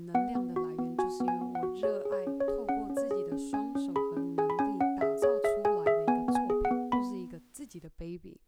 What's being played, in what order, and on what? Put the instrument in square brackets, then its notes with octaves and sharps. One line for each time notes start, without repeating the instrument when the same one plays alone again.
[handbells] B3 F#5
B3
F#4
B3
F#4 G#5
B3
G#5
B3
F#5
F#4
G#4 C#5
G#4
C#5
C#4
C#5
G#4
C#4 F#5
C#4
C#5
G#4
C#4
C#4 G#5
C#4
G#4 B5
C#4
G#4 G#5
B5
C#4 G#5
C#4 F#5
G#4 E5
G#4 C#5
G#4 E5
G#4 G#5
G#4 E5
B3 G#5
B3
G#5
G#4
F#5
B3
B3 B5